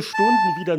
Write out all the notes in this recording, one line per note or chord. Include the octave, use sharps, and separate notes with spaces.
A5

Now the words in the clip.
Stunden wieder